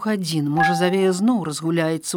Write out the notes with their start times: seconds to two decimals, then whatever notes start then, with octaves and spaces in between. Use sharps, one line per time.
0.57 G5 G#6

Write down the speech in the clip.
гадзін можа завея зноў разгуляецца